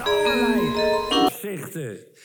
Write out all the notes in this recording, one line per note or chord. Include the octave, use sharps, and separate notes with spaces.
G#4 D5 A#5
A#3 B3 G#4 A#4
C6
A4 D#5 A#5
B5 C6
C#4 D4 E4 G4 A#4 F#5